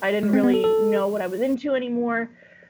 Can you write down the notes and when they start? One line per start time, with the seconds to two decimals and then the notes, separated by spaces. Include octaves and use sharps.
0.23 G#3
0.33 C4
0.44 B3
0.54 A4
0.64 A4